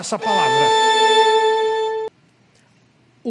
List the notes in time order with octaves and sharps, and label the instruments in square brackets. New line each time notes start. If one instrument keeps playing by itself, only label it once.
[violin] A4 A5